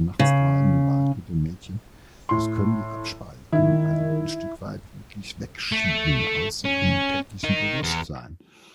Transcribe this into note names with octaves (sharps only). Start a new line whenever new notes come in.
C#3
A2 C6
D#3 E4
A3
C#4
D#3 D#4
E2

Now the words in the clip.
nachts treiben im Wald mit den Mädchen, das können die abspalten, also ein Stück weit wirklich wegschieben aus ihrem täglichen Bewusstsein.